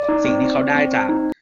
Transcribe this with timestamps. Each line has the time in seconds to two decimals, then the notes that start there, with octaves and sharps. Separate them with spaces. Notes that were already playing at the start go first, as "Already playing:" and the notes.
Already playing: D5
0.09 D#4
0.25 C4
0.41 C4
0.58 C4
0.75 C4
0.91 C4
1.09 D#4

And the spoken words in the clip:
สิ่งที่เขาได้จาก